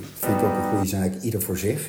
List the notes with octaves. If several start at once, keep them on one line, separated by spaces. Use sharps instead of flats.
G3 B3 D#4 F#4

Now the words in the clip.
Vind ik ook een goede zaak, ieder voor zich.